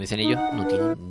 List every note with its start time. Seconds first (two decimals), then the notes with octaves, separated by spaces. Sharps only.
0.21 D#4
0.35 F#5
0.51 D4
0.64 B4
0.77 E4